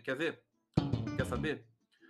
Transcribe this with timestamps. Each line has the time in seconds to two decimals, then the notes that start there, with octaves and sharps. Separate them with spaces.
0.77 C#3
0.92 A2
1.07 D4
1.19 F2
1.35 C#2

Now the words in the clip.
Quer ver? Quer saber?